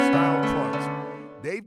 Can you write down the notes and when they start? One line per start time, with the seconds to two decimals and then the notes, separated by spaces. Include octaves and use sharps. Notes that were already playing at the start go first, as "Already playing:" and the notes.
Already playing: B3 C#4
0.13 D3
0.43 A3
0.73 D3